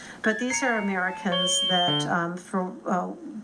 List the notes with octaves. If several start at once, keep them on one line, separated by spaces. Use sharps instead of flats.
G#6 A6
A#5 C7 C#7
A5
C#5 G7
D3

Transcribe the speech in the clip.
But these are Americans that, um, for uh,